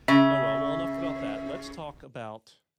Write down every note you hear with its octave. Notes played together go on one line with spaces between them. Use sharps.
C#3 E5